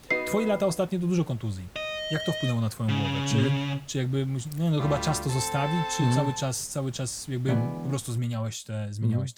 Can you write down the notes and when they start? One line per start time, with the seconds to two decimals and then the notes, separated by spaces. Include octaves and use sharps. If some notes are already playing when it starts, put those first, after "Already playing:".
0.10 B3 D#4 F#4 B4 C7
1.76 D#5
2.89 C#3
4.79 D2 G3 F4
5.29 C4 A4 A5
7.49 D2 E3 G#3 B3 G#4 D5